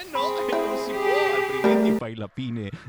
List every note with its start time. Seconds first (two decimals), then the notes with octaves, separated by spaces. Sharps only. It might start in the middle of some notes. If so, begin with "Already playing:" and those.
0.15 C4 G#4 B5
0.53 E4
0.88 G4 G#4
1.64 G3 A3 A#4 A#5